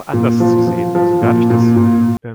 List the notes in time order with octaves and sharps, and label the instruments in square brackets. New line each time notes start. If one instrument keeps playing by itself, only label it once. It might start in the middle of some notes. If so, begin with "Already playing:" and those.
[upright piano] A#2
F3
F3
F3
A#2
A#2
A#2